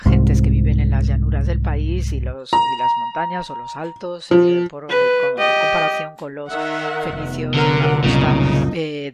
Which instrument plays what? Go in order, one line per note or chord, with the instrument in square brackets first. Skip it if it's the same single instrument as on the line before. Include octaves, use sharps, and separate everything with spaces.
[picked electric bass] C2 G#2
[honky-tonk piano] A#5
F3
[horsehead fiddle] B4
G4 D#5
[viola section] D#3 E5 F#5
[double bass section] F1 B3
[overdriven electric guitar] D3 [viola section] F#3 A#4 F#5
[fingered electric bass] C2 F#2 A#2 [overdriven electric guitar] C#3 [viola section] D#4